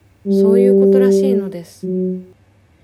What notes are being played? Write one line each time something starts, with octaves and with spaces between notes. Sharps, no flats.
G3
F#3